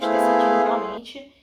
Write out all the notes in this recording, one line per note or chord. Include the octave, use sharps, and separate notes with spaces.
A3 B3 E4 G#4 C5 F5